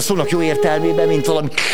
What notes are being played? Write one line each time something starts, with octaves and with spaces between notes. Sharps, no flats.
G#4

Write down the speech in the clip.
szónak jó értelmében, mint valami,